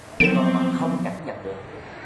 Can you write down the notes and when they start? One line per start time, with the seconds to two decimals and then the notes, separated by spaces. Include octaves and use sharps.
0.20 F3 F#3 B3 C4 D7 E7